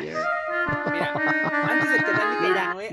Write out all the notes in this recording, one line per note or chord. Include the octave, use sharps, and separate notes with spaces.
D#5
F5
D#5
F4
D4
D4
D#4
D4
D#4
D#4
F4
G#4
F#4
F4